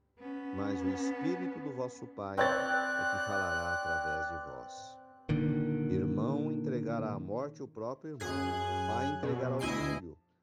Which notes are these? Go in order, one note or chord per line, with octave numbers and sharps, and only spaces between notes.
B3 C#4
C4 B4 C#5 D5 G5 F#6 A6
A#2 D3 D#3
F#2 G#4 F#6 G#6
B2
D2 E4 D#5 G#5 C7 D7